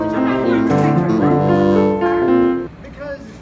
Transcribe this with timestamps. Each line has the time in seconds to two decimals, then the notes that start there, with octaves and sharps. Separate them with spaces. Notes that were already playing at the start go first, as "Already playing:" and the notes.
Already playing: A2 D#4
0.17 C4
0.31 C3
0.43 A#2 C4
0.57 A2
0.70 G2 D3
0.83 A2
0.96 F3
1.09 A2
1.19 G2 D3
1.30 F2
1.39 G2
1.49 F4
1.75 A4
2.01 F4
2.22 C3
2.28 A#2 C4